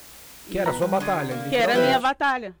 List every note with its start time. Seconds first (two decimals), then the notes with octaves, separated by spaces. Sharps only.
0.66 B2 B4 A#5
0.82 G2 B4
1.00 D3 F#3 G#4
1.31 A#3
1.74 F3 E4 G4 B4 C5 E5